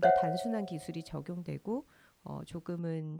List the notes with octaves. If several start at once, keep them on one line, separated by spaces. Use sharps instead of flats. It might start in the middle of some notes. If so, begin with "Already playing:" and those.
C5 C#5 E5 F#5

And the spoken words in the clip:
더 단순한 기술이 적용되고 어, 조금은